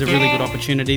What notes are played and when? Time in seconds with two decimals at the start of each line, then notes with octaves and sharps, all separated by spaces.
0.08 F3
0.14 C#4
0.20 D4